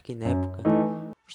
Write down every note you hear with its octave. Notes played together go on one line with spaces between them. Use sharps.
F#2
E3 A3 D#4